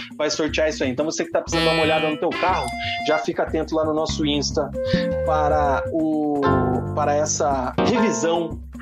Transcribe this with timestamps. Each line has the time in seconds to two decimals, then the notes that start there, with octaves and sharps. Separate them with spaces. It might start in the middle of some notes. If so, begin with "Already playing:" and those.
1.52 E3
2.32 E4 C6
2.53 F5
4.09 C#2
4.73 C5
4.93 F3 A3 C#4
5.11 D#2
6.43 G1 F4 A4 C5
7.78 F#3 A#3 C4 C#4 D#4 G4
7.95 A3 A#4 C5 A5